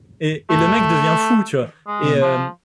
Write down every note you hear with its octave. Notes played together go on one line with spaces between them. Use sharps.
A3
G#3
F3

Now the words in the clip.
Et, et le mec devient fou, tu vois. Et, Mhm. euh,